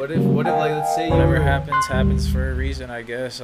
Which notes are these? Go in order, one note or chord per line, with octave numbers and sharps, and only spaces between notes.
C#3 F#3 G3 A#3
A#4 D#5 F5 G5 G#5
G#1 E2 D3 B4 C#5 G#5
C6 F#6
A1 D2 G3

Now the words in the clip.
What if? What if? Like, let's say Whatever you were, happens, happens for a reason. I guess.